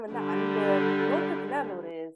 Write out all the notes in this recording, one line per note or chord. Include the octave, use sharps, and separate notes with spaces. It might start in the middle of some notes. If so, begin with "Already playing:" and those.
D3 G3